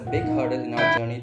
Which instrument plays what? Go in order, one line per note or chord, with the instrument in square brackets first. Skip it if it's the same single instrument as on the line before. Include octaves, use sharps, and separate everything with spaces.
[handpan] A#2 F4 F#5
D#4
[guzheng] E4 G5